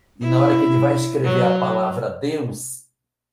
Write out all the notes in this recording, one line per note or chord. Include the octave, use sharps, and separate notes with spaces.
E4
F#3